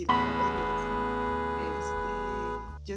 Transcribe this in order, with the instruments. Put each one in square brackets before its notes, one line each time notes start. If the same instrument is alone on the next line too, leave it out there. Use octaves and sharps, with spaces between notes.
[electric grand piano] A1 B3 F#5 [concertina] G#4 B4 [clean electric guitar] B5